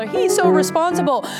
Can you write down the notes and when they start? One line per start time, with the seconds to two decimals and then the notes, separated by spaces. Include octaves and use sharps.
0.15 F#4
0.29 G#4
0.43 F#3 F#4
0.91 F3 F4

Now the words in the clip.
or he's so responsible.